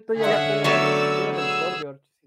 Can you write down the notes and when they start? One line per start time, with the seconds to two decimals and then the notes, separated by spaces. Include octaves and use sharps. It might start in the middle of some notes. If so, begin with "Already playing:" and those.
0.17 D3 C#4 G#4 E5 F#5
0.64 F#3 A3 B3 D5 E6
1.36 G#4 E6